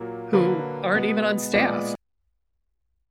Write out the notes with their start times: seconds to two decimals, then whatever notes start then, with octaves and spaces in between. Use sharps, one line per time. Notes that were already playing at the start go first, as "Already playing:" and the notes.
Already playing: A#2 F#3 A#3
0.33 D3 F#3 A#3 B4
0.94 B2 G#3 B3
1.54 A#2 G#3 B3 D5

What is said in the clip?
who aren't even on staff.